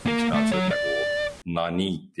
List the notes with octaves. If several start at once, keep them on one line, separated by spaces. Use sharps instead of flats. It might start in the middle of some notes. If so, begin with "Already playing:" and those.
A#3 A#4
A3
F#3 C#5
D5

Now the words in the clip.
funktsionaalsused nagu Nanit